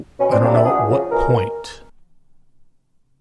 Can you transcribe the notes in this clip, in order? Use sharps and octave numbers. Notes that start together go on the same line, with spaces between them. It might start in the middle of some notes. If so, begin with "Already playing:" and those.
B2 C#4
C4 D4
G3 A#3 C4 D4
D4 E4
C#2 F#4 G#4
C#3 F3
B2 G#4 A#4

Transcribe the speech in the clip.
I don't know at what point